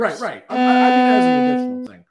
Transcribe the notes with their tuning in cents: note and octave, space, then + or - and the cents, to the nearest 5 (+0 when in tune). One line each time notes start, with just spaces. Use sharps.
B3 +30